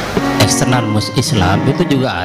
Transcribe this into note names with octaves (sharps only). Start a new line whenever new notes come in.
C3 A#3 C#4 F#4
D3 C5
D#3 E3 F#3 G3 C#4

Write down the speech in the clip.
eksternal Islam itu juga